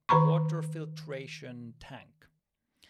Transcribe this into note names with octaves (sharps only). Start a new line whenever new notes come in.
D#3 B4 A#5 B5 C#6